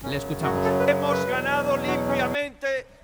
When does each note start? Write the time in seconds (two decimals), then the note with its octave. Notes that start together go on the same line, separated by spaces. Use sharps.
0.03 F#2 C#3 F#3 C#4
0.44 F#4
0.64 A4
0.80 B4
1.11 B4
1.26 E2 B2 F#3
1.88 F#4
2.08 C#4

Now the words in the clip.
Le escuchamos. Hemos ganado limpiamente,